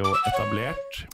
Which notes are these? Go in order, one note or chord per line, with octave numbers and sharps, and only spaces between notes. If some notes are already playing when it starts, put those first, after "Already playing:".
D6
E6
F#5
C#5